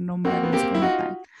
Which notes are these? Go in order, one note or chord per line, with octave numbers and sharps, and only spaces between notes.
A#3 C4 F#4
B3
A#3 C4 G4
E4
D#4 F4 F#4